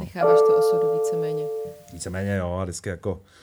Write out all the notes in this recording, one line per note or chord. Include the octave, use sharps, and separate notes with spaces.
A4 D5 F5